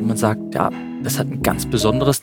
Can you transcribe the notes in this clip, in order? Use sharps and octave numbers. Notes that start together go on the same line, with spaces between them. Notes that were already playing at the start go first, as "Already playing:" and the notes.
Already playing: E3 G#3
E4
B3
C#3
B1
D#4